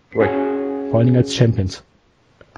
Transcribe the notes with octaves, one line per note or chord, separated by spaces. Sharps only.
C#4 F#4 G#4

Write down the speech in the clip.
Korrekt. Vor allen Dingen als Champions.